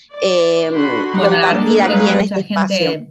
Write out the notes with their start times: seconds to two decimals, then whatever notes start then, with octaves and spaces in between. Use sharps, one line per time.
0.11 D5
0.72 D3 F#4 B5 C6
1.12 D#4 G4 F#5
1.47 G#3 A#3 D4 A4
1.78 F#3 G#3 B3 D#4 B4 F5